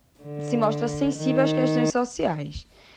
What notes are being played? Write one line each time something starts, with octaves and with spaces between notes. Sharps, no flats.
D3
D#3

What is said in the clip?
se mostra sensível às questões sociais.